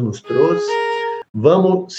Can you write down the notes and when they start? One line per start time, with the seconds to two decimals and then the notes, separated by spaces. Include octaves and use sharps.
0.25 G#4
0.68 A#4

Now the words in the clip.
nos trouxe. Vamos,